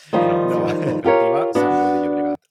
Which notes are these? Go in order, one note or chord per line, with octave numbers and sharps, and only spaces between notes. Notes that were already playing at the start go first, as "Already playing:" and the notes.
D#3 F3 G3 D#4 F4
F4 G4 A#4 C#5
B3 D4 F#4 D5 F#5